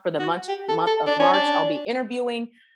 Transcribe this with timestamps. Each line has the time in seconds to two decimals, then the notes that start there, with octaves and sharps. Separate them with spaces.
0.19 F#4
0.48 G4
0.68 A4
0.87 A4
1.07 D4
1.20 C#4
1.33 D4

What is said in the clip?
for the month, month of March. I'll be interviewing